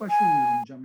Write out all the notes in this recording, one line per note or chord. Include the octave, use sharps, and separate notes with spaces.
G#5